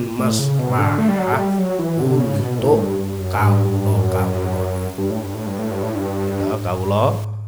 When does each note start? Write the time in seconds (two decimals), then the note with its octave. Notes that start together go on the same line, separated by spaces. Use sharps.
0.19 A2
0.39 C#3
0.59 B2
0.79 D3
0.98 A3
1.08 G3
1.19 F#3
1.33 A3
1.39 G3
1.59 F#3
1.79 E3
1.99 D3
2.19 C#3
2.39 B2
2.59 A2
2.78 G2
2.99 G2
3.18 F#2
3.39 G2
3.65 G2
3.91 F#2
4.98 G2
5.10 A2
5.22 G2
5.34 A2
5.47 G2
5.59 A2
5.71 G2
5.83 A2
5.95 G2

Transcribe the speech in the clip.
maslahah untuk kaulo kaulone. Itu kaulo